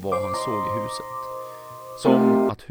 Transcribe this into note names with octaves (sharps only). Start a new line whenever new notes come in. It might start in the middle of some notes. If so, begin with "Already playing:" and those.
C5 D6
D#5 A#5 C6
C3 A3 C4 D#4 F4 A#4